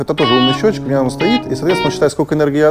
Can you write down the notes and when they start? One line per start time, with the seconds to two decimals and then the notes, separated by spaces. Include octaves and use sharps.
0.19 G#4
0.24 D#4 F#4
0.48 C#3
0.72 C#3
0.96 C#3
1.21 D#4 G#4
1.46 C3
1.70 F#3 A#4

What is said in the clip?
Это тоже умный счетчик, у меня он стоит, и, соответственно, он считает, сколько энергии я